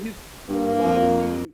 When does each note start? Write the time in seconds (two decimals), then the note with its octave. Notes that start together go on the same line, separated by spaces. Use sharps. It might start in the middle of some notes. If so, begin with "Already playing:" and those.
0.49 G2 A#3
0.84 F2